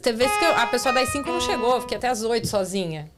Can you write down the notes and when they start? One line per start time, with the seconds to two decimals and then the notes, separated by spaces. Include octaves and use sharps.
0.21 G#4
0.84 D#5
1.25 B3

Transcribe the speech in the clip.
Teve vezes que eu, a pessoa das 5 não chegou, fiquei até às 8 sozinha.